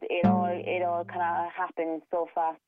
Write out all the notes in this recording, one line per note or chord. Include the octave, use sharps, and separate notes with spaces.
A2 G3